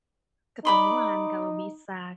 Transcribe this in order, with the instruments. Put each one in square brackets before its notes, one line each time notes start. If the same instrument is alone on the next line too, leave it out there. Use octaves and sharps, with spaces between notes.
[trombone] D#4 [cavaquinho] D5 B5 C6